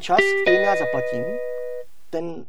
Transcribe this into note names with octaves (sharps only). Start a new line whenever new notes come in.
G4
B4 D#5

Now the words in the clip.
čas, kterým já zaplatím, ten